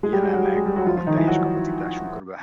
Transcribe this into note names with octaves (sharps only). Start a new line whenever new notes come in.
G#3 G#4
G3 G4
F#3 F#4
F#3 F#4
G3 G4
G#3 G#4
G3 G4
F#3 F#4
F3 F4
F3 F4
D#3 D#4
E3 E4
F#3 F#4